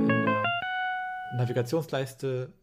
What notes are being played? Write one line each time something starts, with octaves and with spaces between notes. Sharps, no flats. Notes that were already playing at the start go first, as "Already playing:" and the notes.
Already playing: E3 A3 C#4
C#5
C5
F5
F#5